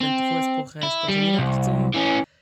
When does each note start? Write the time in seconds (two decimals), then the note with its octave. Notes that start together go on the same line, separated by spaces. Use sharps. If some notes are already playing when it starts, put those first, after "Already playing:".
0.01 C4
0.83 E4
1.08 G3
1.39 C2
1.94 E3 C#4